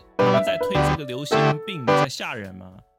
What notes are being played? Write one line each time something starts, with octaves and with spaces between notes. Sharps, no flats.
B2 G3 D4 B4
E5
E5
B4
D2 D3 B3 G4 D5
D3 A3 E4 G4 A4
D3 B3 D4 G4 B4